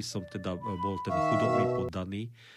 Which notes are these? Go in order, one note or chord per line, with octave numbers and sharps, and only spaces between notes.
D5
B5
D#3 E5 F5 C#6
B2